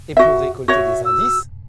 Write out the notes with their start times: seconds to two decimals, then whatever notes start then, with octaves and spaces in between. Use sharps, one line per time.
0.17 F#4 E5
0.68 F#4 C#5 E5
1.04 E6